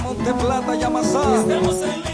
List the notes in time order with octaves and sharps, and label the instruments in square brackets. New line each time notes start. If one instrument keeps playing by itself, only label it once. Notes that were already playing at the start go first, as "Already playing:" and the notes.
[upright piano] G#3
B3
G#3
D#4
D#4
F#3
A3
F#3
F#3